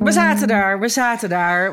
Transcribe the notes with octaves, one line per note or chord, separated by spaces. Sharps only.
G#3